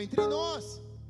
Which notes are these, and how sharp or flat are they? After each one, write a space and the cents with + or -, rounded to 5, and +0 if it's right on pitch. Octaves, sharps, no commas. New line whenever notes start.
G#4 +10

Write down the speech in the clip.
entre nós